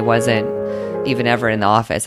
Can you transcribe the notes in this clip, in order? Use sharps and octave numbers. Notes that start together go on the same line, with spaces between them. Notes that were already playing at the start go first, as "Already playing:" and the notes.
Already playing: A#3 G#4
A#4 C#5
G#2
G#4
G#2 C#5
C5
A#4
F3
G#4 C5
D#4
D#4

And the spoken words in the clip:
wasn't even ever in the office.